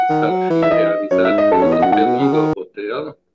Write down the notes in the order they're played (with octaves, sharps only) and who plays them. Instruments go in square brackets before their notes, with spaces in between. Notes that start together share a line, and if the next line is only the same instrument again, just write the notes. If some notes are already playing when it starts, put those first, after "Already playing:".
Already playing: [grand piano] F#5
[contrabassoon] D#3
F#3
E3
[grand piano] E5
[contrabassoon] E3 [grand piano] D#5
[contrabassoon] F#2 [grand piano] C#5
[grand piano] E5
[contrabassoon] G#2
[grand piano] D#5
[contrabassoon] F#2 [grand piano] A4
[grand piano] C#5
[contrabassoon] E2
[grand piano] D#5
[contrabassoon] E2 [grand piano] F#5
[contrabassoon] F#2
[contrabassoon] G#2 [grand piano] F#5
[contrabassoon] B2
C#3
D#3